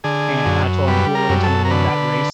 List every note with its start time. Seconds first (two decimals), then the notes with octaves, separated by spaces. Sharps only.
0.04 D3 G#4
0.46 F#2
0.87 G3 B4
1.15 A#4
1.29 F#2
1.43 A4
1.65 A#4
1.71 D3 B4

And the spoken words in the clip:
and I told him whoever was going to win that race,